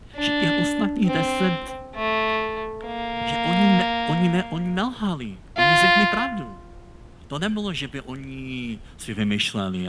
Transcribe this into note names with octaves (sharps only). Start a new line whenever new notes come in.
D4
C4
A3
A#3
F4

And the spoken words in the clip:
že těch ostatních deset, že oni, ne, oni, ne, oni nelhali, oni řekli pravdu. To nebylo, že by oni si vymýšleli